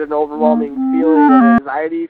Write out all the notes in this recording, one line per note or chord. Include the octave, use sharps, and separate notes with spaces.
A#3
C4
D#4
D4
C4
A#3